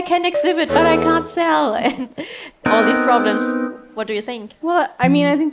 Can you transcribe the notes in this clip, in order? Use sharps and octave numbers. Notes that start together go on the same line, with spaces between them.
D5
E2 A4 C#5
B3 C4 D#4 A#4
F3